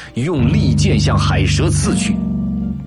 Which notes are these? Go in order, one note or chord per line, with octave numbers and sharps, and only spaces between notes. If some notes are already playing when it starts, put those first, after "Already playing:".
G1 D2 D#3
C#2 F#3 A#3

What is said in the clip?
用利剑向海蛇刺去。